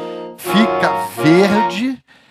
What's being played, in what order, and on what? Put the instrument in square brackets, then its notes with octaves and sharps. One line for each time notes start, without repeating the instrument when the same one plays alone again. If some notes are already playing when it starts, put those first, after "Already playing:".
Already playing: [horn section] F3 A#3 D#4
F#2 D#3 F#3 C#4 F4
A#5
D#3 A#3 C#4 F4
A#5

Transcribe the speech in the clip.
fica verde